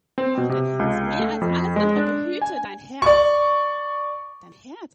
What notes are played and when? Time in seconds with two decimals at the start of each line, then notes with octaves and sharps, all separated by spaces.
0.18 C4
0.37 B2
0.49 C3
0.79 C#2
1.19 A3
1.41 F2
1.76 G#3
1.96 D4
2.42 G#5
3.02 D5 C#6